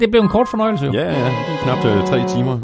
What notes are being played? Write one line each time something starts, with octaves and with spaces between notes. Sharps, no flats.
C6 D#6 G#6
F5
D#3 C#4 G#4 B4 C5
D2 D#3 F#3